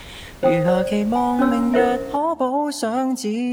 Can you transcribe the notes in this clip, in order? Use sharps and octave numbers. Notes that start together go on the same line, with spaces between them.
C5 G5 D#6
C5 D5
G#5
C#4 D4 F#4 C#5 E6
E4 A#4 C5 E5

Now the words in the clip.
余下期望明日可补上，只